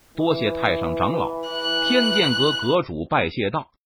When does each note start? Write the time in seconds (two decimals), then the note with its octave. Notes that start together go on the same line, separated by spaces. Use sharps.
0.17 E3
1.48 F#6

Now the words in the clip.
：“多谢太上长老。”天剑阁阁主拜谢道